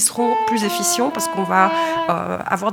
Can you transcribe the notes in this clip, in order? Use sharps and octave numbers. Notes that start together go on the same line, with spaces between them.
A4
F4
E4
E4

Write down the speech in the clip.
seront plus efficients parce qu'on va avoir